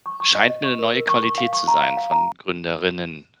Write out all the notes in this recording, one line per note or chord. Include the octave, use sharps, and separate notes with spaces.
C#6
C#6
D#5
D#5
C#6
A#4
A#4
C#6
C#6
F5
C#6
A#5
F5
F5
A#5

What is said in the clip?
scheint mir eine neue Qualität zu sein von Gründerinnen.